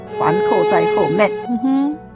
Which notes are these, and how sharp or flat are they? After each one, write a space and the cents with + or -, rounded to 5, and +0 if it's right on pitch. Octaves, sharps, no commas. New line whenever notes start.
G#4 +30